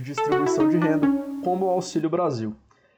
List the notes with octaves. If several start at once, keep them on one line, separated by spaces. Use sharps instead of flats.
A4
F#4
E4
D#4
D4
C#4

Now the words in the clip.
distribuição de renda, como o Auxílio Brasil.